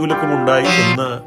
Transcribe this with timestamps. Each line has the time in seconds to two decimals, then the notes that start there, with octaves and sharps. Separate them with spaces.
0.10 G3 F4 G5
0.64 F3 F#3